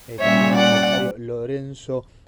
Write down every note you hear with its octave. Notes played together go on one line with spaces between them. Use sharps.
A#2 G3 C#4 C#5 E5
D5 F#5